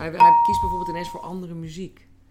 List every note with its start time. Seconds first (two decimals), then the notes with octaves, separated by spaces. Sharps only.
0.20 A#5